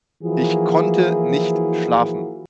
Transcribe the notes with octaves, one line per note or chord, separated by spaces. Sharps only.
E3 F3 A#3 E4 F#4 G#4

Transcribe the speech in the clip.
ich konnte nicht schlafen.